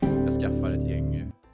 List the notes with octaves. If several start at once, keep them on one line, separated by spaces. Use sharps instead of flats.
D1 D2 G3 C4